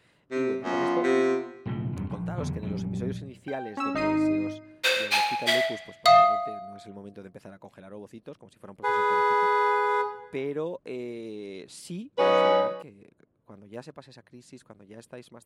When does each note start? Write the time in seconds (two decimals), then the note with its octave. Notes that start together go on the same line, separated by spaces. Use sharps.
0.31 C3
0.63 F#2 B3 F4
1.03 C3
1.66 B1 A2 C#3 F3
1.96 E2 G2 F#3
2.10 A#1
2.37 F#1 E2 D3 F#3
2.63 A#1 F#2 G3
3.48 G5
3.77 C#4 E6
3.94 G#1 D#4 C7 D#7
4.84 C5
5.11 G#5
5.47 E5
6.06 E5 F5 D#6
8.84 G#4 B4
12.18 F#3 C#4 D#4 B4